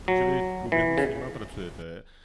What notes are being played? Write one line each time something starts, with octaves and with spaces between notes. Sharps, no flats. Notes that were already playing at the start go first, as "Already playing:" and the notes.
F#3
E3
C#3